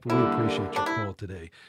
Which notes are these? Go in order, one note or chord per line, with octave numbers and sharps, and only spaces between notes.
D3 G3 A#3 E4
D4
E4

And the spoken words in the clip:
But we appreciate your call today